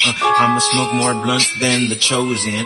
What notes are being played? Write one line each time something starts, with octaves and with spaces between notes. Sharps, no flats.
G#4 C#5 D6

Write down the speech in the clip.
Uh, I'ma smoke more blunts than the chosen.